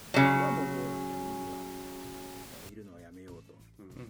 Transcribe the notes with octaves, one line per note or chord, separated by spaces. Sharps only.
C#3 F#3